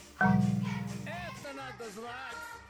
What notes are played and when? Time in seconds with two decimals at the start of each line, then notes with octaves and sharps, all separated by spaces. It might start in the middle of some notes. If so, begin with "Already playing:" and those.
0.21 A#2 C#3 F3 G3